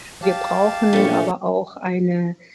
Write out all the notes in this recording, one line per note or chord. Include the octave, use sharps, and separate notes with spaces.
G4 F5 A5
A#1 A3 C#4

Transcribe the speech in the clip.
Wir brauchen aber auch eine